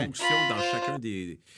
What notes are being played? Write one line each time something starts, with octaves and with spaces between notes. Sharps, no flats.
F4 B5
F4 C5